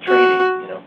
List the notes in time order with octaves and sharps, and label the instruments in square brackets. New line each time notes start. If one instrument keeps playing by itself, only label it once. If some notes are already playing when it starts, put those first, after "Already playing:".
[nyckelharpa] F#4